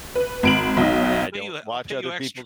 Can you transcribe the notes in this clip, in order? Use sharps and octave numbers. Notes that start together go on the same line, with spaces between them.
B4
G#1 D7 F#7
B1 D#4